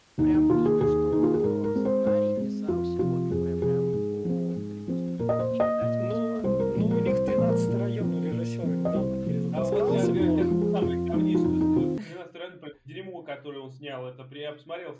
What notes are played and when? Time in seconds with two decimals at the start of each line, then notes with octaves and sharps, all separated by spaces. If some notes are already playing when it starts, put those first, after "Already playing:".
0.18 D#2 D#4
0.34 D#4
0.50 D#3 A#3 F4
0.65 G#4
0.81 D#2 G#4
1.12 D#3 A#3 D#4
1.23 F4
1.34 G#4
1.44 G#2 A#4
1.64 A#4
1.75 G#3 C4
1.85 C5
2.06 G#2 C5
2.37 G#3 C4
2.68 F2 F4
2.99 C3 F3 F4
3.31 F2 G#4
3.62 C3 F3 G#4
3.94 G#2
4.25 F3 C4
4.56 G#2
4.88 F3 C4
5.19 A#2 A#4
5.29 D#5
5.39 C5
5.51 A#3
5.60 D#5
5.81 A#2
6.12 A#3
6.44 C2 C5
6.60 A#4
6.75 A#2 F3 G#3
6.91 A#4
7.06 C2 C5
7.27 C5
7.37 A#2 F3 G#3
7.49 A#4
7.68 A#2
8.00 F3 C4
8.31 A#2
8.63 F3 C4
8.85 D#5
8.94 C2 C5
9.26 C3 F3 A#3
9.57 C2 C5
9.72 G#4
9.88 C3 F3 A#3 A#4
10.03 F4
10.15 F4
10.19 F2 D#4
10.40 F4
10.51 F3 G#3
10.61 G#4
10.82 F2 F4
11.13 F3 G#3 D#4
11.35 F4
11.44 F2 D#4
11.61 D#4
11.76 D#3 C4 F4